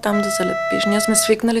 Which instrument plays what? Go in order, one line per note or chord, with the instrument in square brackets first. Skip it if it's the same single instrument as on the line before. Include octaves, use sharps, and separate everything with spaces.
[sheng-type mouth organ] E5